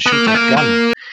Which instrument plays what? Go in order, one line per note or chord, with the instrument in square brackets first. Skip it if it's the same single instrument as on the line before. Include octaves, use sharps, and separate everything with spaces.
[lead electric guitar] B3
A#3
A3
A#3
A#3